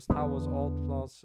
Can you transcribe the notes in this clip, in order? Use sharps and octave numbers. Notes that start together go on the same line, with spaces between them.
E2 D3 B3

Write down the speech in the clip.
Star Wars Outlaws